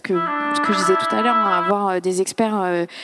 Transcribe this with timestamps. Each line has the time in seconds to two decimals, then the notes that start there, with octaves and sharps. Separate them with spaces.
0.14 E4
0.27 D4
0.64 E4
0.73 D4
0.82 E4